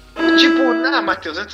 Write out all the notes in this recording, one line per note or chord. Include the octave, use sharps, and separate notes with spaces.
E4